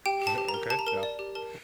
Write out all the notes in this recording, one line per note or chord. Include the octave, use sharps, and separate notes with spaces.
G4 G5
G4
A5
G4
A#5
A#4
G4 A5
A#5
A#4 A5
D5
G4
A#4 A5